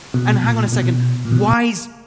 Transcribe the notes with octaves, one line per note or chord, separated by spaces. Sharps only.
B2
A#2
A#2
B2
A#2
B2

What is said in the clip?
And hang on a second, wise